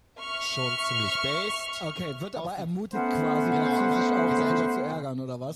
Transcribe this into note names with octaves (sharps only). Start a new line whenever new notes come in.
E5 C#6 F6
A3 B3 C#4 B4 C5 F#5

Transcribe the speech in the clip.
schon ziemlich based. Okay, wird aber auf- ermutigt quasi Genau, dazu, sich auch darüber zu ärgern oder was?